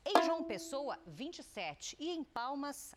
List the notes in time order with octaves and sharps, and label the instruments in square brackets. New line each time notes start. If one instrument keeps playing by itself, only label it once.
[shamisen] E4 F4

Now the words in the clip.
Em João Pessoa, 27. E em Palmas,